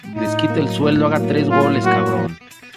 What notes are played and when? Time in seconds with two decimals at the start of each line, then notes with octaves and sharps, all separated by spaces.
0.15 A2 D#4
0.50 F#3 A#3
0.83 A2
1.17 F#3 A#3
1.51 A2 F4
1.86 F#3 A#3 F#4